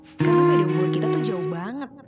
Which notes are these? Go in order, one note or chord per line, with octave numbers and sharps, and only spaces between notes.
D#3 F4
F#4